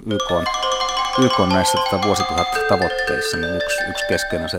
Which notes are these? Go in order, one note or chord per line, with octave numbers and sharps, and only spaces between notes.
C5
D6
D#5
F#5 C6
D6
C5 C6
D6
F#5 C6
D6
G5 C6
D6
C5 C6
D6
C6
G5
C5 A5
C5
C6
G5
F#5 D6
F#5 D#6
F#5 D#6
A4 G6
F#5
A6
C5
A6
A4 G6
A4
G6
D5
D5 A6
G6
G5 A6
D5
A6
G5 G6
D#5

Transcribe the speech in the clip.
kuin YK on YK on näissä tota, vuosituhat tavoitteissa, niin yksi, yksi keskeinen on se,